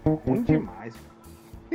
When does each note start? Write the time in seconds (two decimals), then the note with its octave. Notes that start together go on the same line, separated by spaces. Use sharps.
0.06 D#3
0.27 C3
0.49 D#3